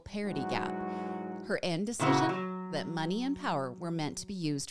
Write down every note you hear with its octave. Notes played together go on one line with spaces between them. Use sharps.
G#2 E3 F#3 F#4
A#2 C#3 E3 E4 F#4
F#3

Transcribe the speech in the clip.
parity gap. Her end decision? That money and power were meant to be used